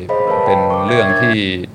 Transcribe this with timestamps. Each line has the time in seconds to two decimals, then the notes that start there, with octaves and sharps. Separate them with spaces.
0.09 G#4 C5 C#5 D#5 F5 B5
0.27 A#4 B4 C#5 F5 A5
0.46 G5
0.70 C#6 D6
0.88 E5 G#6
1.08 D4 A#4 C#5 G#6 A6